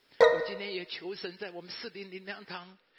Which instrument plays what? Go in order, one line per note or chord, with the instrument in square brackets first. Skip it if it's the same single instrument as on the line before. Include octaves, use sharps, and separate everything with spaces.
[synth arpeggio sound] A#4 B4 D#5 A#6